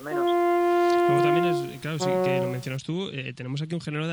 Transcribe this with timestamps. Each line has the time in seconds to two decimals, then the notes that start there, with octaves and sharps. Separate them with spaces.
0.12 F4
2.00 F#3